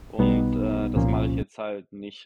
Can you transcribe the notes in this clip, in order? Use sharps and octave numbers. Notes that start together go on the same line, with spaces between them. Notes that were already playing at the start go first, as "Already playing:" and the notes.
B1 B2 G3 B3 D#4
C2 A#2 F3 A#3 C#4